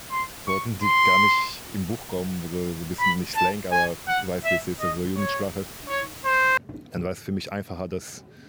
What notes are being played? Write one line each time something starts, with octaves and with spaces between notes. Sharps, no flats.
C6
C#6
C6
B5
A5
G#5
F#5
E5
D#5
C#5
C#5
C5